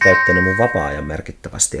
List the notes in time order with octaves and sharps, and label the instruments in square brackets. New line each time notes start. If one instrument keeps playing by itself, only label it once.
[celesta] C6 G6 A#6 C#7